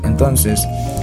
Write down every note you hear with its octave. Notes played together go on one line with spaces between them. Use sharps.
D#2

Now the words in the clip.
Entonces,